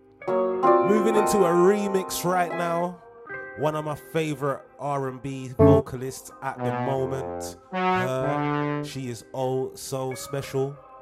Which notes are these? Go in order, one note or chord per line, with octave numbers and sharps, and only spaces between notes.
F#3 A#3 C#5
C4 F4 F#4 D5
C5
A4 A#4 D#5 F#5
E5 G#5
F#2 D3 A3 C#4
B2
F2
F#3
D3